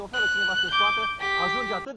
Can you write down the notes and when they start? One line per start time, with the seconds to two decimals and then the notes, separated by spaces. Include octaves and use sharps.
0.14 F#6
0.71 D6 G6
1.19 G4 B6